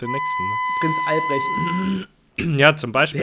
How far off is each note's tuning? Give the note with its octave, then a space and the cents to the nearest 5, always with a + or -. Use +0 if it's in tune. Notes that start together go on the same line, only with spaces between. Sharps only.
B5 +30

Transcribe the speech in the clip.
den nächsten. Ne? Prinz Albrecht, Ja, zum Beispiel.